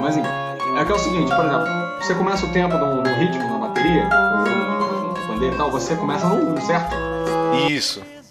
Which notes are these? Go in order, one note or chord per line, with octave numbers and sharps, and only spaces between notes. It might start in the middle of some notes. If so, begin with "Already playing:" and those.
Already playing: C#3 G5
C#5
C3 C#6
A#2
A#2 C#5
C3
C#3 F5
E3
F3 C#5
G3 A#5
F3 C#5
C#3 E5
C3
A#2 G#4
C3
C3 G#5
G3
F3 G#4
G3
G3 F5
G#3
G3 C#5
G#3
G3 C6
F3
F3 C#5
F3
C3 C5
C3
A#2
G#4
G#3
G3
F3 E5
E3
G#3 G#4
E3 C#5
G#4